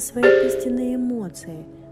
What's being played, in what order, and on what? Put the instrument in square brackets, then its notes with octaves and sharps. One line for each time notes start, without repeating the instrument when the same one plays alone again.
[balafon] G4 G#4 C5 D5